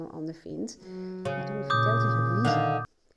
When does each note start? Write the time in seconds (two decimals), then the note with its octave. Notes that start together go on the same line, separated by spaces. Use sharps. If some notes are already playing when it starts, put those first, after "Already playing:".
0.80 F#3
1.25 C#3
1.70 A#2 D6 D#6 G6
2.45 D3 D#3 F5